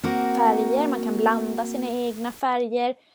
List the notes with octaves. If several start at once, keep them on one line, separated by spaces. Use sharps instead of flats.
A#3 C4 F#4 A#4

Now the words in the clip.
färger, man kan blanda sina egna färger,